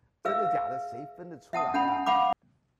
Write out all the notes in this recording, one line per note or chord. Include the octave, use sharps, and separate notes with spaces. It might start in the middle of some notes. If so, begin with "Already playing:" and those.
G#4 B4 E5 F5 E6
E5 F#5 A5 D#6
C#4 F#5 G#5 B5
F5 F#5 B5 D6